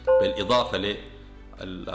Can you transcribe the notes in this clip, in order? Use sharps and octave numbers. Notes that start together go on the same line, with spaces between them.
C5 A5 C6